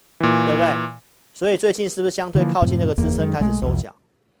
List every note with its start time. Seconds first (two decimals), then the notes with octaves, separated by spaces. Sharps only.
0.20 A#2 E3
2.35 D3 E3 F3 A#3
2.62 F#2 A2 C3 F3
2.98 F#1 E2 A#3
3.18 F#2 D#3 G#3
3.40 B1 G#3 A3
3.62 C2 F2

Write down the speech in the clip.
对不对？所以最近是不是相对靠近那个支撑开始收脚？